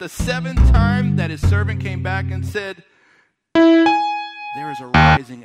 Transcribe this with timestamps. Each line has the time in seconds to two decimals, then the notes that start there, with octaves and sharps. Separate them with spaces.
0.20 E3
0.57 B1 C3
0.74 G2 D3
1.43 F#2 C3
3.55 E4
3.86 G#5
4.94 D#2